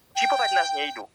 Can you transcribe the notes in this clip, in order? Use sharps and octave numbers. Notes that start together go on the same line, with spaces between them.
G5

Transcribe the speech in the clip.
čipovať nás nejdu.